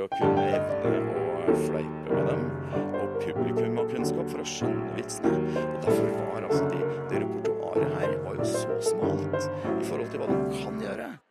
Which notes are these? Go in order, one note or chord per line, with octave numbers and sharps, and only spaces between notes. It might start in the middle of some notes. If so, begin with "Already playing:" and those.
G5
A1 G2 D3 G3 A5
G5
D#5
D5
A#1 A2 F#3 A#4
G4
D#2 D#3 F#3 A4
F#1 F#2 D#3 G3 A#4
G1 G2 D3 G3 D5
C5
A#4
A#1 A#2 F#3 G4
A4
A4
D#2 D3 F#3
A#1 A2 F#3
D#2 D#3 F#3 A#4
C5
A#1 A2 G3 A4
F#1 F#2 D3 A4
A#4
A1 A2 F#3 G4
A4
F#1 F#2 D#3 A4
C5
A#4
A#1 A2 F#3 D5
C5
A#4
A4
G1 G2 D#3 A#4
C5
A1 A2 F#3
D2 C3 G3